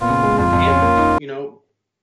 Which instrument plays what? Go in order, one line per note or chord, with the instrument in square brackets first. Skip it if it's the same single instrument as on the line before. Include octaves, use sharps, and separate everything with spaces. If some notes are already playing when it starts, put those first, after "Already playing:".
Already playing: [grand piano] A#2 B3 [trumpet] F4
[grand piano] C#3
G#3
[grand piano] F2 [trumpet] F4
[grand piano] F2
C#4
A#3
D#4